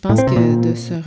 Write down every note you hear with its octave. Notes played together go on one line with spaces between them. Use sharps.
A2
C4
C3
A#2